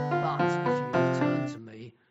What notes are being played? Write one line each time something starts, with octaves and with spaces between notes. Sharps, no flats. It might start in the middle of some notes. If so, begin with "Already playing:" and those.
Already playing: D3 B3
F4
F3
B3
C3 F3
D4